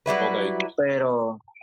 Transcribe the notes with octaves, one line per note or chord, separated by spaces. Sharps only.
F#3 G3 E4 B4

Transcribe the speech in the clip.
Ok. pero